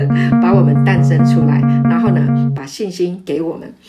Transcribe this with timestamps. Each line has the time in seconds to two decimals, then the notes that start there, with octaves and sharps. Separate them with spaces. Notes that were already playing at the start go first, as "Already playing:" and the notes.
Already playing: C#3
0.10 A#3
0.32 A#3
0.53 C#3
0.75 A#3
0.98 C#3
1.19 A#3
1.41 C#3
1.63 A#3
1.85 A#3
2.07 C#3
2.28 A#3